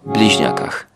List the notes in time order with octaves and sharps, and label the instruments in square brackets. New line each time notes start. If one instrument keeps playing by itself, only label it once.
[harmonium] C#3 F#3 C#4 G#4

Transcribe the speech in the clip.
bliźniakach.